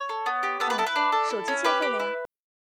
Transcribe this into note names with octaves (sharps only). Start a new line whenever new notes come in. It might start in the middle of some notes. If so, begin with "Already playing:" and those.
Already playing: C#5
A4
B3
G4
B3 A4
B4
E4 A4
B4
D4
A4
E4
C#4
G4 B4
G4
E4